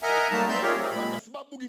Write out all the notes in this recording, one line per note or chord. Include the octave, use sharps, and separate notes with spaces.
A#4 D#5 E5 F#5 G#5 A#5
F#3 G3 A3 A#3 D#4 A5
C4 D5 E5 A#5 C6 G6
D#4 F4 G4 G#4 A#4 C#5
F#3 A3 C4
A#2 G#3 B5